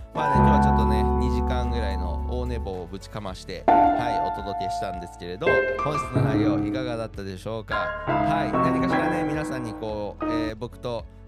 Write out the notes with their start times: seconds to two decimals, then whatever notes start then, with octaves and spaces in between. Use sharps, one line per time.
0.15 A4 B4 G5
0.35 C#2 B3 F#4
3.68 D4 F5 F#5 A5
5.46 C5
5.79 D6
5.94 D6
6.16 C#2
6.33 G#2
7.71 D#5 C6 F6 G#6
8.07 C#2 G#3 D#4 E5 F5 B5
8.53 F1 C3 F#4 D#5 C#6 E6
8.90 G1 D#4 B4 G5 G#6 B6
10.21 D#4 D#6